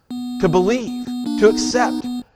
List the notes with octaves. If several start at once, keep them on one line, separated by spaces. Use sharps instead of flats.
B3
B3
B3
A#3 D4
B3 D#4
B3 D#4
B3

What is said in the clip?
to believe, to accept.